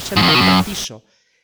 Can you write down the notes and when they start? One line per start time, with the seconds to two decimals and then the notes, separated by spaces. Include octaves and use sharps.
0.16 G#2
0.22 F2
0.28 D#3
0.34 B2
0.40 F#2